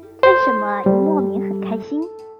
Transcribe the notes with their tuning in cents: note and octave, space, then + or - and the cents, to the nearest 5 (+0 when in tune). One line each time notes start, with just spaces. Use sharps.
C5 +0
G3 -5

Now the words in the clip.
为什么又莫名很开心。